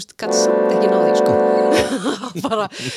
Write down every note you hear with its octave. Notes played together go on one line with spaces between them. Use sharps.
F3 G3 A3 B3 D4 F#4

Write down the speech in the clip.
gæti samt ekki náði sko bara